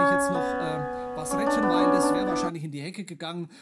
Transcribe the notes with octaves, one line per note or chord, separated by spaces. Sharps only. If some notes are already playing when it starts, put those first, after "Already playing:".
Already playing: C#4
B3
C#4
D4
B3
D4
C#4
D4
E4